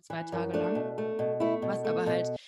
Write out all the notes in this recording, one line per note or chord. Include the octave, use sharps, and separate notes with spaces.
E3
F#2
A3 D4
B2
A3
B2
A3 E4
B2
A3
B2